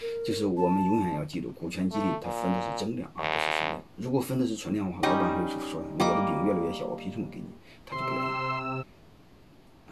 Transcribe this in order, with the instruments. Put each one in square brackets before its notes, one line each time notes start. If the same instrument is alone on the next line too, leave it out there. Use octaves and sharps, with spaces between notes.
[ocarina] A#4
A5
[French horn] A3
A#2
D#2
[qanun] G3 C#4 D#4 D#5
G3 A#3 D#5 D6
[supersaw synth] C3 E6 [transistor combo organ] C6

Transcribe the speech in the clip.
就是我们永远要记住，股权激励它分的是增量，而不是存量。如果分的是存量的话，老板会说我的饼越来越小，我凭什么给你？他就不愿意。